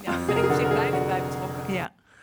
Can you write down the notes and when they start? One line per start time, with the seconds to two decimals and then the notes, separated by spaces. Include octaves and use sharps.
0.07 F2 F4
0.28 F1 G#4
0.36 A#4
0.44 G#4
0.50 D3 F#4
0.65 A#4
0.71 D3 G#4
0.93 D3 F#4